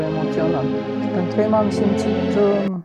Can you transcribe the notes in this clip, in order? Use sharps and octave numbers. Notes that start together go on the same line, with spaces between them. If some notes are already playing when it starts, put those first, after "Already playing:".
Already playing: E2 C#3 G#3 C4 G#4 C5
A2 G#3 C4 G#4
F#2 C#3 F#3 A3 C4 F#4 A4
C#5 E5
E2 D#3 F#3 C4 C#5 E5